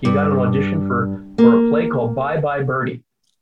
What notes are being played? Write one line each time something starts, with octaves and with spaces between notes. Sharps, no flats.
G2
A#3